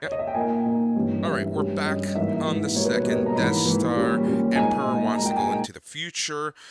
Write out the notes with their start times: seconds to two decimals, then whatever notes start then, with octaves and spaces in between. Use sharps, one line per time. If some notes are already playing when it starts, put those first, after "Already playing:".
0.05 C#5
0.12 D#5
0.19 E5
0.27 G5
0.34 A#2 A#3 D#4 G#5
0.66 A#2 A#3 D#4
0.96 G2 E3 G3 C#4
1.25 G2 E3 G3 C#4 E5
1.55 G2 G3 C#4
1.85 G2 G3 C#4 D#5
2.15 G#2 E3 A#3 E5
2.46 G#2 E3 A#3
2.75 B2 G3 A#3 D#4 C#5
2.85 B4
2.96 C#5
3.06 B2 G3 A#3 D#4 D#5
3.16 C#5
3.26 A#5
3.36 G#2 E3 A#3 B5
3.65 G#2 E3 A#3
3.96 A#2 G3 C#4
4.26 A#2 G3 C#4
4.55 A#2 G#3 D#4 G#5
4.86 A#2 G#3 D#4
5.15 A#2 G#3 D#4 A#5
5.26 G5
5.37 G#5
5.47 A#2 G#3 D#4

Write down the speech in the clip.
Yep. All right, we're back on the second Death Star. Emperor wants to go into the future,